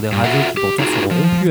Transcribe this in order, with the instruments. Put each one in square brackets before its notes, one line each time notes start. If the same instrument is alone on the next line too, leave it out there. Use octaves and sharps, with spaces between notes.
[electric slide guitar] G2
F4 F#4 A4 E5 F#5
G4
D#4 F4 F#4 G#4
F3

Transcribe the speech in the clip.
des radios qui pourtant sont rompues